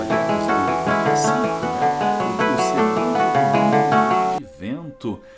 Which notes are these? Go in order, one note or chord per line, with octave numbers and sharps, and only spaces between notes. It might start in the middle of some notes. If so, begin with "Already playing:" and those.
Already playing: A2
E3 A3 E4
G#3
C#4 F#4 A4
E3
G#3 C#4 E4
D3
A3 C#4
E3
B3 F#4
D3
G#3 B3
F#3
A3 E4 B4
F#3
A3 D4 A4
E3
B3 F#4
C#3
E3 G#3
D3
A3 C#4 F#4
F#3